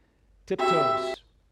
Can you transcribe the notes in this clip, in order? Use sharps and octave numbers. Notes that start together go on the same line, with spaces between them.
F#4 G4 E5 G5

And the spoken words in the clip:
Tiptoes,